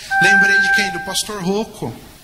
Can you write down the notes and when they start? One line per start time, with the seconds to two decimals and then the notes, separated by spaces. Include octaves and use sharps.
0.11 G5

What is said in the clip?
lembrei de quem? Do pastor Rocco.